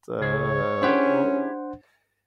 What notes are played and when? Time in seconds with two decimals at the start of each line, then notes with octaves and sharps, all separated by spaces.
0.20 C#2 G#4 C#5
0.82 C#4 D4 E4 G4 G#4 C5 F#5